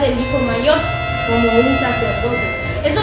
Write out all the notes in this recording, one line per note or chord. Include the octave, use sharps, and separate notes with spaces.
C5
E5 F5
E5 C7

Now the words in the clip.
del hijo mayor como un sacerdote. Eso